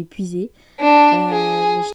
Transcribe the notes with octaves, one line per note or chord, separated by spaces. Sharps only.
D4
G#4